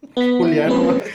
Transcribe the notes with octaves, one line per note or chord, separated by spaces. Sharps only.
B3 B6
E4
G#3 A#3 C4 C#4 B4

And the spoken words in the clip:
Julián nomás.